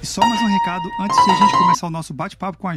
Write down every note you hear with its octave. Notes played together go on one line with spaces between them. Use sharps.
A#5
C6
B5
A#5
B5
C6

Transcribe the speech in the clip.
E só mais um recado antes de a gente começar o nosso bate-papo com a